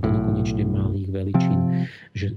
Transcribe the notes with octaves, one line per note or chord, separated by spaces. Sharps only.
B1 A2
C3 F3 C4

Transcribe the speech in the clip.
do nekonečne malých veličín, že,